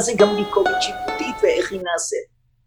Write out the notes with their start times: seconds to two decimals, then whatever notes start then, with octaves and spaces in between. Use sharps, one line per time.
0.19 G#4
0.66 F#5
1.08 A4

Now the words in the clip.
זה גם ביקורת שיפוטית ואיך היא נעשית.